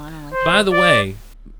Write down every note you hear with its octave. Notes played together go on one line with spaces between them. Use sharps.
C5
D5